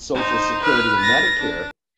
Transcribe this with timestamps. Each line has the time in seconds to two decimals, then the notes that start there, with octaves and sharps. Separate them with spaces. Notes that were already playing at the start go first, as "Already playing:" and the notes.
0.14 D#4 C5
0.63 B4 F6
0.99 A6 A#6
1.40 D4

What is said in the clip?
Social Security and Medicare,